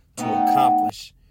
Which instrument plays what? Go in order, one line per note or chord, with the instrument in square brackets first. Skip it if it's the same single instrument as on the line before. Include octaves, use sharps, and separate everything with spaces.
[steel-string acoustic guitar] A3 B3 D#4 F#5 G5